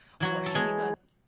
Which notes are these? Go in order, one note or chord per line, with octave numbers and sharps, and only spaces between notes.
E3 F#3 F#4
A4
E3 G#3 G#4